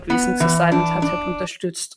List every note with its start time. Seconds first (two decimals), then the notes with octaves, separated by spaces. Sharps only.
0.10 B3
0.40 E3
0.72 D4
1.02 D4